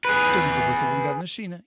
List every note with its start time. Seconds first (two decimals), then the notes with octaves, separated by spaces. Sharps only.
0.05 G#4 B4